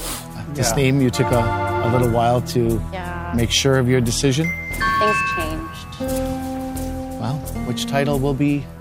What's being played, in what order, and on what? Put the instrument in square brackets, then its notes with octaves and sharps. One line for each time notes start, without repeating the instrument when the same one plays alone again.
[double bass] G2 [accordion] D4 F5 [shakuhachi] F4
[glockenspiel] C7
C#6 G6 A6
G6 E7
[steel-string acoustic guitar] C4
A#3